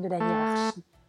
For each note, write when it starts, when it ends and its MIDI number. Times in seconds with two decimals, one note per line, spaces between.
0.20 0.70 57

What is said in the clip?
de la hiérarchie,